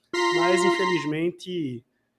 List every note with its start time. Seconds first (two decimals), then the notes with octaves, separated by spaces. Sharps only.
0.13 F4 A#5 C6 B6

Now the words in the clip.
mas infelizmente